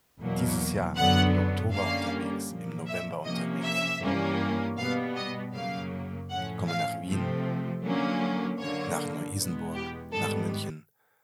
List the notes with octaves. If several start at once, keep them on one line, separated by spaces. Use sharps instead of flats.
E2 B2 F#3 A#3
F#2 D3 F#3 B3 F#5
D3 G3 A#3 C#4 F5
A#2 F3 A#3
E5
C3 F3 A#3 C#4 D#5
E5
G2 E3 G3 A#3 C#4
B2 G3 B3 F5
D#5
F#2 C#3 F#3 A#3 F5
A2 F3 A3 C#4 F#5
F5
C3 F3 A3 C4
D3 F#3 A#3 C#4
D3 F#3 A#3 C#5
E2 B2 G#3 B3
G4
G#2 D#3 G3 B3 A4